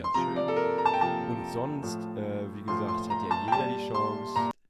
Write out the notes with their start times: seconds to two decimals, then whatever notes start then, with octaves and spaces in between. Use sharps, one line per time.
0.04 C6
0.14 C3 F3 A#5
0.36 D5
0.48 A4
0.56 A#4
0.78 A#5
0.85 A5
0.94 G5
0.99 C3 F3 A5
1.83 A2 F3
2.68 A2 F3 C6
2.88 C6
3.10 A#5
3.31 A5
3.48 G5
3.52 A#2 G3 A5
3.95 C6
4.36 A#2 A#5